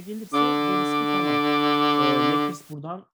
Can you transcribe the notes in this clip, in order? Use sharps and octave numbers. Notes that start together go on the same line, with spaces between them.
D3 D6